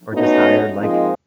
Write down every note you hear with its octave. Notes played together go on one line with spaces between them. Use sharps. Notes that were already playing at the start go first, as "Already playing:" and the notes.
A3 B3 C#4 D#4 F#4
F3 G#3 A#3 C4 D#4 F4